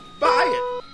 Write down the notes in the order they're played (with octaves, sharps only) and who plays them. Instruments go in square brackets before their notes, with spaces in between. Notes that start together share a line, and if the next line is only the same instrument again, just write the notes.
[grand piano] B4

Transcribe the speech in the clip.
Buy it